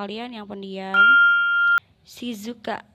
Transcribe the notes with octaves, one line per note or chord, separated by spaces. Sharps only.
F6 F7